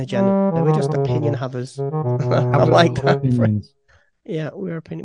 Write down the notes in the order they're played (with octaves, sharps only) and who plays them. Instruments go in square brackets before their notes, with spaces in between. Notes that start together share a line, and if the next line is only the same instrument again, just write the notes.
[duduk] G3
E3
D#3
C#3
D#3
C#3
B2
A#2
C#3
D#3
B2
B2
C#3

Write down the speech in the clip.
agenda. We're just opinion havers. I Have like that. opinions. Yeah, we're opinion.